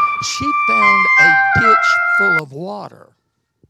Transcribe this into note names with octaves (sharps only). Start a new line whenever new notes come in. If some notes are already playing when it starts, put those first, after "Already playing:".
Already playing: D6
D6
C6
G5
F5
E5
F5